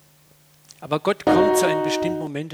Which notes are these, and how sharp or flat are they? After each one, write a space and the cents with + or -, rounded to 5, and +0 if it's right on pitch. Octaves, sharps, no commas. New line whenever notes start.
D#4 +0 F#4 +0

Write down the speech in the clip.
Aber Gott kommt zu einem bestimmten Moment